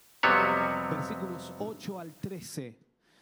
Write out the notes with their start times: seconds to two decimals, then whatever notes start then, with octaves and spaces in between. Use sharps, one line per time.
0.23 F2 C3 F#3 G3 B3 C#5